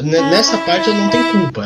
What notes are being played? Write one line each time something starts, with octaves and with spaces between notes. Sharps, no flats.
C#4
E4
E4
E4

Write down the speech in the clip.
nessa parte, ela não tem culpa.